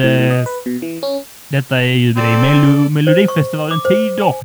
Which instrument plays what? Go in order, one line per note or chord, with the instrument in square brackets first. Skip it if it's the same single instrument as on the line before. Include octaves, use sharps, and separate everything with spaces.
[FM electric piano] A2
A2
D#5
B4
B2
E3
C#4
[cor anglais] C4 [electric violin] A4 D5
[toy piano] C5
C#6
D6
C5
G#5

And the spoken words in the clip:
Eh, Detta är ju, det är Melo, Melodifestivalen tider.